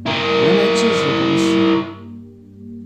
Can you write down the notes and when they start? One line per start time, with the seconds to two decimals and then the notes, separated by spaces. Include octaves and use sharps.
0.06 E4 A#4